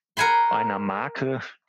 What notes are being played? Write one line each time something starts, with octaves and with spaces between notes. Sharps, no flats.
A#4 F#5 G#5 B5 C6